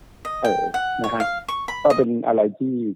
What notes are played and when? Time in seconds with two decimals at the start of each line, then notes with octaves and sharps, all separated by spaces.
0.25 D#5
0.45 G5
0.74 F#5
1.04 C#5
1.20 F5
1.48 C#6
1.68 B5
1.90 D#5